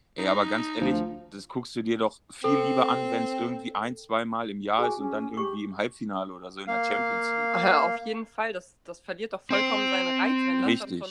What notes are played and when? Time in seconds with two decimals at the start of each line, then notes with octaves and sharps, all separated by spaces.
0.19 D#4
0.81 D2 F3
2.44 C4 A4
4.79 F#4 G#4 G#5
4.98 C#4
5.37 G4 C#6
6.67 A#3 F5
9.51 C4 C5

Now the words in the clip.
Ey, aber ganz ehrlich, das guckst du dir doch viel lieber an, wenn es irgendwie ein, zwei Mal im Jahr ist und dann irgendwie im Halbfinale oder so in der Champions League. Ach, auf jeden Fall, das, das verliert doch vollkommen seinen Reiz, wenn das Richtig, dann